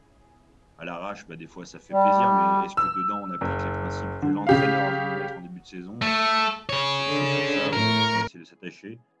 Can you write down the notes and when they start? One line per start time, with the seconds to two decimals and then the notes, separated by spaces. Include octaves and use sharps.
1.92 G3
2.77 E6
3.41 F#1
4.22 D3
4.47 C#3 G4 F5
6.02 A3
6.69 G#4 C#5
7.08 D3
7.73 A2 A#4 C#6